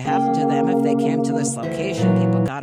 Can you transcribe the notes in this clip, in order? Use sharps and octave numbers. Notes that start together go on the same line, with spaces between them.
C#3 A#3 G#4 G5
D2 E3 C5 E5
A#2 F#3